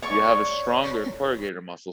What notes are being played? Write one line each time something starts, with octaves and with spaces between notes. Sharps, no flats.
C#5 D5 C#6